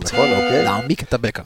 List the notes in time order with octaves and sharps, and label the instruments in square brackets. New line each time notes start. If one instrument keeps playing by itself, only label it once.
[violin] B3 F5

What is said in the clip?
נכון, אוקיי. להעמיק את הבקע.